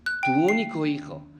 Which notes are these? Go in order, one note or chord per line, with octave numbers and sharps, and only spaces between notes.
F#6
G5
C7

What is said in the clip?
tu único hijo,